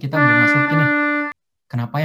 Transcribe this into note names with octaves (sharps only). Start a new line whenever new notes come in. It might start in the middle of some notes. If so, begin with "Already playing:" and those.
D4
D4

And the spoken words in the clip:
kita belum masukin nih kenapa